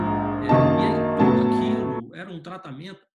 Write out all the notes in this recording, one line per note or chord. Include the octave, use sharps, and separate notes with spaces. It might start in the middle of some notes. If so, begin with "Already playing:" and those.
Already playing: A#1 G#2 F3 A#5
F#2 D#3 F#3 A#3 D#4 A5
A2 F#3 B3 A5